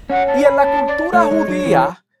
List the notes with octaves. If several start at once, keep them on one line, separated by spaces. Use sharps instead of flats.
C#4 F#5
A5
B5
A5
D5
A3 C#5
G#3
F#3
E3